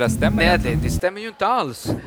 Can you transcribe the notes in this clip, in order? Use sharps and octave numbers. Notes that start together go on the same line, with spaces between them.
F2 C3 A3
G1 G#3
A#1
D2 D#3
F#1 E2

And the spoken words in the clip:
där stämmer Nej, det, det stämmer ju inte alls.